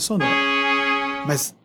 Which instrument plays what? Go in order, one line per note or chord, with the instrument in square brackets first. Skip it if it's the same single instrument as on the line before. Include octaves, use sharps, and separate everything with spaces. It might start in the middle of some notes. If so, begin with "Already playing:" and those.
[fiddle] C#4 [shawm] G#4